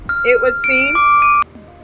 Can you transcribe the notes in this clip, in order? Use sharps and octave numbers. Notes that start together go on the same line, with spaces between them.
F6
D7
D6
D#7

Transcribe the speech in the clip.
it would seem.